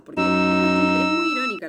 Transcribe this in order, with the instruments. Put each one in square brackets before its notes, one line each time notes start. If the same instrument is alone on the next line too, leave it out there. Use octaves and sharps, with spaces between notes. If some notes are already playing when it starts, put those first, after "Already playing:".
[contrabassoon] F#2 [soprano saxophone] D#4 [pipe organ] E6